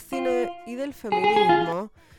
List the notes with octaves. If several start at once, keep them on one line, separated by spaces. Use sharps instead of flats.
F4
G#4
G#4
G#4
F4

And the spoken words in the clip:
cine y del feminismo.